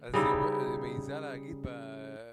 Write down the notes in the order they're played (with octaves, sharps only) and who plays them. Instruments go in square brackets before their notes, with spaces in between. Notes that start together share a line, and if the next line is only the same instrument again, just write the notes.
[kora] C#3 G3 D#4 E4